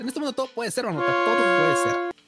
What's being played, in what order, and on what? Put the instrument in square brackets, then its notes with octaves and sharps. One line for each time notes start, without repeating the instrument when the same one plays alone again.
[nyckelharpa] F4 C#5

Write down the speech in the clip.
En este mundo todo puede ser, Manota, todo puede ser